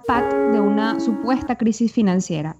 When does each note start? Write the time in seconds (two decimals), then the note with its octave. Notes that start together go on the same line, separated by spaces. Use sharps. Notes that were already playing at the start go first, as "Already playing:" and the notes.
0.04 A#4
0.14 C#4 G#4
0.83 D#4
0.89 E4
1.07 D#4